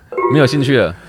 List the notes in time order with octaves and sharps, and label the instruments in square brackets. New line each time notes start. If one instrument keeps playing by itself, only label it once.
[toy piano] B4
G4
F4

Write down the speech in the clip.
没有兴趣了。